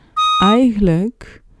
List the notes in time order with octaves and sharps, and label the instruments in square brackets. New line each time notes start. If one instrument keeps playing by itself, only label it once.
[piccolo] D#6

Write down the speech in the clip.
eigenlijk